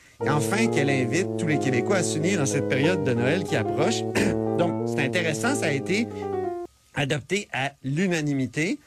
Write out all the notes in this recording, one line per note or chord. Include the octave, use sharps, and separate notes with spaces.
A2 A#4
A#2 A4
G#4
F#4
G#2 F4
A2
G#2 F4
F#4
F#4
A2
G#2
B4
G2 A#4
G2 G#4
G#2 G4
F4
F4
A2 F#4
A2
G4
A4
A4
A#2
A2
G4
G#2
G2 G#4
G4
F#4
F4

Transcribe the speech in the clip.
Enfin, qu'elle invite tous les Québécois à s'unir en cette période de Noël qui approche. Donc, c'est intéressant, ça a été adopté à l'unanimité.